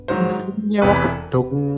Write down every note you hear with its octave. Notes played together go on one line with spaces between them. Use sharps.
G#2 D#3 F#3 C5
E1 E2 C3 E3 B4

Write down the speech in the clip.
Sampai kita nyewa gedung